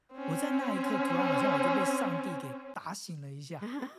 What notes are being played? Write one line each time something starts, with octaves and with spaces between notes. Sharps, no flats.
C4 C#4